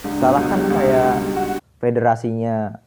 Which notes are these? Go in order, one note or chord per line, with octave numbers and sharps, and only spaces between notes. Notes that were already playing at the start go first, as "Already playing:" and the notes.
C#2 D4
B2 F#4
C#2 F#4
G3 E4
C#2 G4
B2
C#2
G3
F#4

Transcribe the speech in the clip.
salah kan kayak federasinya